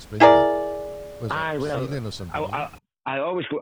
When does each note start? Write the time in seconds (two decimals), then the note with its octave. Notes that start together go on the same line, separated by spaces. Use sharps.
0.20 E4 G#4 A#4 D5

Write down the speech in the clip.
spring then? Aye, that? well, Sheelin or something? I, it? I, I always go.